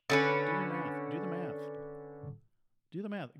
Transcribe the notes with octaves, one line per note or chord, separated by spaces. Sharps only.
D3 C#4 B4